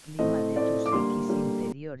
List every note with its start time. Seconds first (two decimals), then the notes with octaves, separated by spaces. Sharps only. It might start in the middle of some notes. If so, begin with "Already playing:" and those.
0.19 A2 A3 C4 D#5
0.55 A2 A3 C4 D5
0.86 D6
0.92 D3 G3 A#3 C6
1.29 D3 G3 A#3